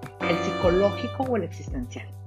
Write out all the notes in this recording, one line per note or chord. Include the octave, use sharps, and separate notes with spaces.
F#2 E3 F3 D5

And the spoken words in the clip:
el psicológico o el existencial?